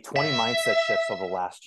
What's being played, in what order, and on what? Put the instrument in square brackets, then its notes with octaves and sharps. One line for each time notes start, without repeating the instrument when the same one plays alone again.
[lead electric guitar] E5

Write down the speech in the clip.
20 mindset shifts over the last